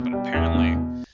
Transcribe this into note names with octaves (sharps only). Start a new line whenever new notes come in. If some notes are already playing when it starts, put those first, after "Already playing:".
Already playing: B2
G3
E2
B2
B2